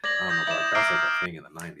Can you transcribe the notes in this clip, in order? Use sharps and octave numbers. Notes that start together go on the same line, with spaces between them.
D5 G#6 A#6 F#7
D#6 G6 A#6
E4 D5 E7 F#7
E5 A#5 D6 F6 C7 D7